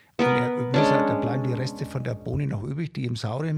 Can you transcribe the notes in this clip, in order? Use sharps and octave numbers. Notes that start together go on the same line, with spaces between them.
B3 A#4 B4
G#3 C#4 D4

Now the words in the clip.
und er muss, da bleiben die Reste von der Bohne noch übrig, die im sauren